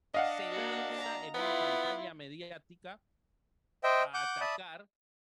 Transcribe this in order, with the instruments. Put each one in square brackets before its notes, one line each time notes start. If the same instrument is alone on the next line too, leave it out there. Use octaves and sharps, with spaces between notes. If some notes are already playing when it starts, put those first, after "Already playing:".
[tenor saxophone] D4 [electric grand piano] D#5 F5 F#5
[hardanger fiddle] A#3 F#4
A#5
[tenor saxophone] B3 [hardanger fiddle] E4 F4
[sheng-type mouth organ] C5 D#5 E5 G5
F#5 D6 G6
D5 E5 A5 B5 D#6